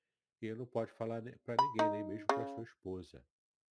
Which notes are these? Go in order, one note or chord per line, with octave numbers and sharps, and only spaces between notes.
B5
D#4
C#3